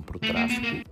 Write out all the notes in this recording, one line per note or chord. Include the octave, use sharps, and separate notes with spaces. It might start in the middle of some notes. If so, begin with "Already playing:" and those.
A3
A#3
B3
A#3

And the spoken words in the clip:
para o tráfico